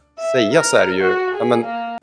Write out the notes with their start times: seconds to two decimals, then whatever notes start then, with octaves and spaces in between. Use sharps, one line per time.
0.19 E5
0.53 A#4
1.01 F#4
1.35 G#4
1.65 A#3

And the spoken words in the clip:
säga så är det ju, ja, men,